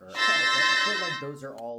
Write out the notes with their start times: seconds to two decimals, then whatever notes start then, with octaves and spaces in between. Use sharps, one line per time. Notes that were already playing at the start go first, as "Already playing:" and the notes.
0.18 C6 E6 G6 A6 A#6